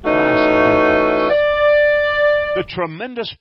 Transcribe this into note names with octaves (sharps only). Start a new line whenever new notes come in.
E3 A3 C#4 D#4 F#4
D5